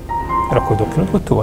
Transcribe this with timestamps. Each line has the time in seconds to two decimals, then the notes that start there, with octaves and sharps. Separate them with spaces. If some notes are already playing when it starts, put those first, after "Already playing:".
Already playing: E2 C#3 F3 C4
0.09 A#5
0.19 C#3 F3 G#3 C4
0.29 C6
0.49 C3 G5
0.81 E3 G3 A#3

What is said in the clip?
Jer ako je dokinut, gotovo